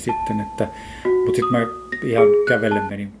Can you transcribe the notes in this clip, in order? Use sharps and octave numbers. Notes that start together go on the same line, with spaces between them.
A5
F#4
D#6
A#6
G#4
F#6
A5